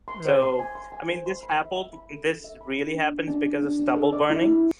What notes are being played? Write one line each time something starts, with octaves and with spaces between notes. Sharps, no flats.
C6
C5
C6
G#5
C6
G#5
C5
C6
B5
E5
E5
B5
A4
A4
E5
B5
D4
D4
D4
D4
D4
D4
D4
A4
D5
E4
E4